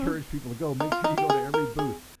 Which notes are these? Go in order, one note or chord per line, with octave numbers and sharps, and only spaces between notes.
D#4
F4
D#4
G4
G#4
A#4
G#4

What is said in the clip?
encourage people to go. Make sure you go to every booth